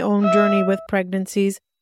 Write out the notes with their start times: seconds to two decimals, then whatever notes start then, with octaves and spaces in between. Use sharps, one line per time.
0.23 E5